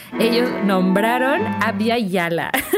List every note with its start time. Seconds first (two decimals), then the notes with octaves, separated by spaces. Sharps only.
0.12 F#3 B3 D#4 E4 A4
0.90 A5
1.36 G#2 G3